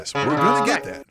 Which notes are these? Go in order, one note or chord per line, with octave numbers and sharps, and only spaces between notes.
C#3
G#2
D3
C#3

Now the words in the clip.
this. We're gonna get Right. that.